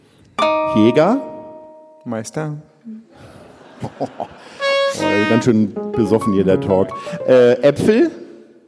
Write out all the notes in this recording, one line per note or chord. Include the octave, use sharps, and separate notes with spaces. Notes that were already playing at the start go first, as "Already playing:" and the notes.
D#4 D6
C#5
D#4
G#3
G#4
C#4
C#6
F3
C#3
E5
C#6
D5
C5
E5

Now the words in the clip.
Jäger. Meister, Oh, das ist ganz schön besoffen hier, der Talk. Äh, Äpfel.